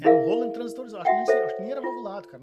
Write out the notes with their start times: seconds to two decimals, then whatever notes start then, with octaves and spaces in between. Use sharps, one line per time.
0.04 E4 G#4 A#4 E5 F5
1.05 F#4 E5 F#5 G5
1.28 A4 C5 C#5 E5
1.84 F4